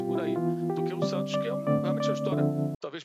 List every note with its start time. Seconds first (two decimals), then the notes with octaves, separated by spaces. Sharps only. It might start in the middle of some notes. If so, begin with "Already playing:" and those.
Already playing: B2 G3 C4 F4 G4
0.15 E4
0.36 E3 B3 F4
0.70 G4
1.02 D3 G3 C4 D5
1.34 D5
1.67 D3 A3 C4 D5
2.00 D5
2.32 D3 F3 C4 E5